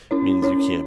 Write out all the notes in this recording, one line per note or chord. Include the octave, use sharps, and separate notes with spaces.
C#4 E4 C#5
C#4 E4 C#5